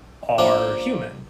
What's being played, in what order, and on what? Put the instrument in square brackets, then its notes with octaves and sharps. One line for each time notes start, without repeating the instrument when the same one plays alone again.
[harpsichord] F3 A#3 D4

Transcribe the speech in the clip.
are human.